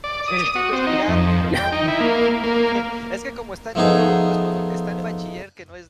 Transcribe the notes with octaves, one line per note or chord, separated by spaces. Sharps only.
D5
D#6
F#4
C4
D#4
F2
G5
D#4
E4
A#3
A#3
F3 A3 B3 D#4 G#4